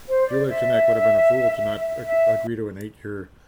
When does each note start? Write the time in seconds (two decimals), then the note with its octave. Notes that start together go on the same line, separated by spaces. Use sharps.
0.08 C5
0.28 D5
0.48 E5
2.06 E5